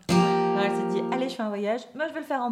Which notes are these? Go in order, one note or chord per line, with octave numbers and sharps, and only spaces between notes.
F3 A#3 G4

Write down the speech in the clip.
Ah ouais. Genre, elle s'est dit, allez, je fais un voyage, moi je vais le faire en